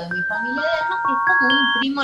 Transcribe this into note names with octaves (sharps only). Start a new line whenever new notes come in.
G6
A#5
F6
A#5
C#6
G#6
G7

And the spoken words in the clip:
de mi familia de almas que es como un primo